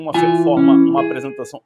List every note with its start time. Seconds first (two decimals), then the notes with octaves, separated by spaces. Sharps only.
0.14 E3 F4 G#5
0.57 C#4
0.98 G#4